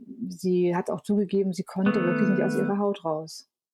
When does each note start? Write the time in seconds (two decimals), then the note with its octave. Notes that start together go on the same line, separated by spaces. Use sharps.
1.86 D#3 A3 B3